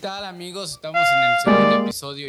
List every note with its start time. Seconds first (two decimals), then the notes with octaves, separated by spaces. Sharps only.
0.95 F5
1.47 G3 G#3 A#3 D5